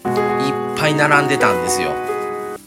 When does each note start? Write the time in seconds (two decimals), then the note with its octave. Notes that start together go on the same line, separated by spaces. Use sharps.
0.05 B2 G#3 F#4
0.17 G#4
0.29 F#4
0.86 D#4
1.13 F#4
1.40 B4
1.67 F#4
2.08 G#4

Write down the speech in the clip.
いっぱい並んでたんですよ。